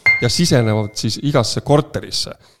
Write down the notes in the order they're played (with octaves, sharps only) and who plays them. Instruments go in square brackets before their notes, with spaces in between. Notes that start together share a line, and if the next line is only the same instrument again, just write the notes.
[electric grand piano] C7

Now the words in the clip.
ja sisenevad siis igasse korterisse.